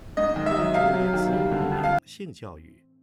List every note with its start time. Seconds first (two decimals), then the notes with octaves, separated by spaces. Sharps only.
0.17 G#2 D#5
0.36 D#3
0.46 E5
0.56 F#3
0.74 C3 F5
0.93 F#3
1.14 D#3
1.32 G3
1.52 D3
1.71 F2
1.83 F5